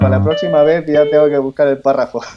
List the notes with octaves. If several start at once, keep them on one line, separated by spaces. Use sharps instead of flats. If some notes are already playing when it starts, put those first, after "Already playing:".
G2
D5
A4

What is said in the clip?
Para la próxima vez ya tengo que buscar el párrafo.